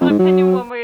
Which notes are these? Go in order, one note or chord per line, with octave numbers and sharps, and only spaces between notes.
F2
G#2
F#3